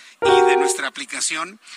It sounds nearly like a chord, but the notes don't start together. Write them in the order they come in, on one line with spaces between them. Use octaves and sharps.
A#4 G4 F#4